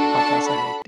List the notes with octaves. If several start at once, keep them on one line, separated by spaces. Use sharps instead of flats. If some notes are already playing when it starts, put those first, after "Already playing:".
Already playing: D4 F#4 A4
A5
B5